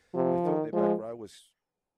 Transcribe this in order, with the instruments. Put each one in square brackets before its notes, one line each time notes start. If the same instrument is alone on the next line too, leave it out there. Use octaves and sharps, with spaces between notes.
[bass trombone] C3 [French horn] F3
[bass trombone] D#3
[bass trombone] F3 [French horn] G#3